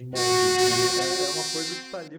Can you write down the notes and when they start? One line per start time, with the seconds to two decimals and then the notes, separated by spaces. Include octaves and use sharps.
0.16 C4 F#4
0.58 C4
1.01 C4